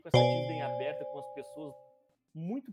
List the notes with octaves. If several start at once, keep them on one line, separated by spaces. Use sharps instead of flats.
B2 C5 D5 G#5